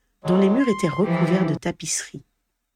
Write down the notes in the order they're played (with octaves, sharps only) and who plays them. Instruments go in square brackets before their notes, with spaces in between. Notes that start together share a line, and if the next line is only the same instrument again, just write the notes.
[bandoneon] F2 F#3 G#3
C6
[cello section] E3 F3 [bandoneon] G4